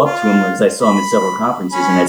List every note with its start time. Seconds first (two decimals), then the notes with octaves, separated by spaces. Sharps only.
0.05 F4
0.83 B5
1.72 C#4 G#5 B5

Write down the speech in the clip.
up to him because I saw him at several conferences, and I'd